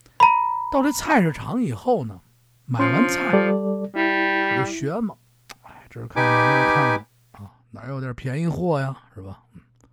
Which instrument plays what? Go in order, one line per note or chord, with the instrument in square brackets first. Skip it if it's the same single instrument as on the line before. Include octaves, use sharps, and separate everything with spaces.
[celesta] A#5 B5
[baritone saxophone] F3 [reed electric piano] C#4 C6
[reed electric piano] G3 A4 D5
[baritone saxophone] G3 [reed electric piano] E4
[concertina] D#4 G4 B4 G#5 D6